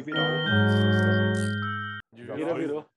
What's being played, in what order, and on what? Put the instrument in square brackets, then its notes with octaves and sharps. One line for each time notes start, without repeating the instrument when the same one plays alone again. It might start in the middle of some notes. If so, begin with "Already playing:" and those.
[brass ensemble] D#3 B3 D#4 [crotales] F6 A#6 G7
[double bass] G#2 [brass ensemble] F#3 G#3 [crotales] G6
[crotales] E6